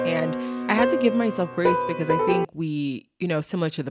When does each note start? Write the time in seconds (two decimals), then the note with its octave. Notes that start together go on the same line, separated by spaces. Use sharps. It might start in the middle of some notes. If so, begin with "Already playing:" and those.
Already playing: B2 C5
0.78 C5
1.65 B4
2.10 B4
2.19 A4
2.28 G4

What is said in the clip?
And I had to give myself grace because I think we, you know, similar to the